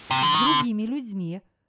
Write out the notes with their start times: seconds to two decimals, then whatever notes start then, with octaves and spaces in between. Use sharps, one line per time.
0.11 C3
0.23 D3
0.34 D#3
0.46 D3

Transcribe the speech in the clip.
с другими людьми–